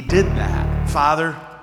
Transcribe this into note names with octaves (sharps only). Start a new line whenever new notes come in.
D1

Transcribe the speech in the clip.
did that. Father,